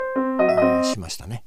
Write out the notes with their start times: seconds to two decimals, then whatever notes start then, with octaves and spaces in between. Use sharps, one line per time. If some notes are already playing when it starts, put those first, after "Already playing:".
Already playing: C5
0.16 C4
0.39 F#3 D#5
0.48 E5
0.57 C4 D#5